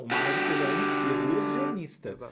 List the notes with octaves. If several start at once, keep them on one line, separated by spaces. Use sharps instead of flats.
D3 F#4 G4